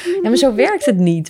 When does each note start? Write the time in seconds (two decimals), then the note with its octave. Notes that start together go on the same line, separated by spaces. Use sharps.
0.05 F4
0.13 G4
0.20 F4
0.31 F4
0.56 G4
0.82 D5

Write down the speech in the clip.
Ja, maar zo werkt het niet.